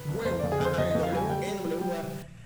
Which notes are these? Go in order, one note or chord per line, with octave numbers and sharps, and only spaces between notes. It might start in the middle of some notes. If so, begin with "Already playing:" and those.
Already playing: B4
C2
F2 C5
F2 D5
G#4
F2
C5
F2 D#5
F2 D#5
F5
G3 G#5
G3 G5
G3
G3
G3 G5